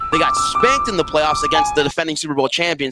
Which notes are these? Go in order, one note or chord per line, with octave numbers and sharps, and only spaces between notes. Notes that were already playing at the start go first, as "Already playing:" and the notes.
Already playing: E6
D6
E6
D6
E6
D6
G#5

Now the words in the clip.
They got spanked in the playoffs against the defending Super Bowl champion.